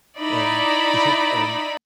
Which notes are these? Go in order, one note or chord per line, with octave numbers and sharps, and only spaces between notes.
D#4 E4 D5 B5